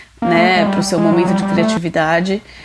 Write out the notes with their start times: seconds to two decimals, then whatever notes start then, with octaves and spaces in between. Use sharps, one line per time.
0.22 A#3
0.37 A3
0.57 G#3
0.67 G3
0.98 G#3
1.12 F#3
1.27 G3
1.42 G3
1.58 A3